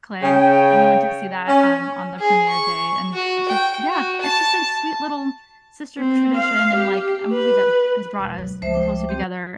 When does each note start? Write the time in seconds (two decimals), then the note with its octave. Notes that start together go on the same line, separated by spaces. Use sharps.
0.22 C#3 C#5 G5
1.48 C#4
2.19 G#4
2.48 C#6
3.14 F#4
3.48 G5
3.90 F#4
4.21 A5
5.98 C4
6.37 F5
6.75 G4
7.32 B4
8.20 E1
8.38 F#3
8.62 C#2 F3 A3 C5 E5
8.74 G5 D6
9.09 C4 G4